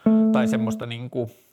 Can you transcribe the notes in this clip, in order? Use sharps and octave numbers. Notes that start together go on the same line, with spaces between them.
A3